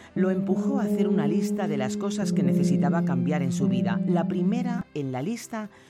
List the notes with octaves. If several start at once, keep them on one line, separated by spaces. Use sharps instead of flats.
G3
G#3
G#3
F3
G3
F3
G3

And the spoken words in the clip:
lo empujó a hacer una lista de las cosas que necesitaba cambiar en su vida. La primera en la lista